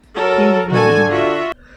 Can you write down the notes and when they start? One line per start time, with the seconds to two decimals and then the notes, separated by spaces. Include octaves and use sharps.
0.17 F#3 A4 A#4
0.71 D3 F#4 A4 G#5
1.10 F4 F#4 E5